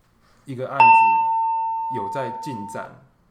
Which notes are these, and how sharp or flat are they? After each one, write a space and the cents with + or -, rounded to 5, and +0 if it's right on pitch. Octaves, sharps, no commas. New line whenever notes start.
A5 +40